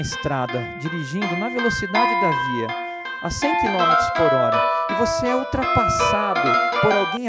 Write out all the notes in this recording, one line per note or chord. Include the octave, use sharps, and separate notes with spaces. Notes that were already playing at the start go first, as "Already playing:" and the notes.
Already playing: G5
C5
F4
C5
F4 C6
C5
F4 B5
C5
F4
C5
F4 A5
G5
C5 E5
F5
E4 E5
B4 D5
E4
B4 D5
F4 E5
B4 D5
F4 F5
E5
F5
B4 D5 F5
G5